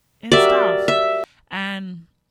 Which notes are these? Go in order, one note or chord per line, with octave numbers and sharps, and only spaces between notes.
F#4 G4 A#4 D5 E5
E5